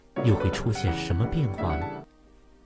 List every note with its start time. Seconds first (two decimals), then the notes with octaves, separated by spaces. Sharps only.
0.16 G2 D3 F#3 B3 D4 C#5
0.29 A4
0.40 B4
0.52 F#2 C#3 G3
0.75 F#5
0.87 E2 C#3 E3 F#5
1.23 A2 G3 B3 D4
1.58 D2 C#3 E3 G3 D4 E5
1.70 F#5
1.81 A5